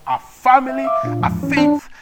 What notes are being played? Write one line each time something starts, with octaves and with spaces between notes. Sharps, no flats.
E5
E5 F5 D6
A#2 D4 F4
E2 G#2 F3
E3 C#4
D4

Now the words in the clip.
our family, our faith,